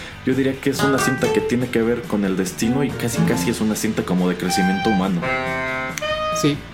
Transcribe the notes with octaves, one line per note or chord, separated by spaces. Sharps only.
G#3
G4
A4
B3
A#2 A#4
E3 G#3 A3 C#4 D4
D3 F3 C4
G5
C3
D#5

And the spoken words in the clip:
yo diría que es una cinta que tiene que ver con el destino y casi casi es una cinta como de crecimiento humano. Sí,